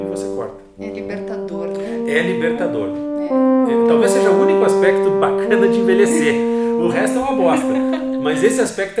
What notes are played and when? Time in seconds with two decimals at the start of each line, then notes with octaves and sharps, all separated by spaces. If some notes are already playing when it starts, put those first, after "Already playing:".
Already playing: G2
0.79 G2
1.14 G3
1.50 G3
1.87 A#3
2.58 D4
3.30 C4
3.66 A#3
4.02 G3
5.46 A#3
6.91 C4
7.26 C4
7.62 C4
7.98 C4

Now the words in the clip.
e você corta. É libertador, né? É libertador. É. É, talvez seja o único aspecto bacana de envelhecer. o resto é uma bosta. Mas esse aspecto